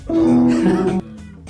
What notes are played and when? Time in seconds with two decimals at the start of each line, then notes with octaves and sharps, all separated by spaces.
0.09 E4
0.24 B3
0.38 E4
0.51 E4
0.65 F#3
0.80 F#3